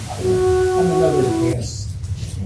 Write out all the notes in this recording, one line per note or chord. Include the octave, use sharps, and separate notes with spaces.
F#4
E4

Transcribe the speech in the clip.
So I'm another advanced